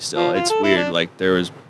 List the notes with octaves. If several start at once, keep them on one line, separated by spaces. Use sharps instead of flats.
F3
F4
A4
E4
D4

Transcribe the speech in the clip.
Still, it's weird. Like there was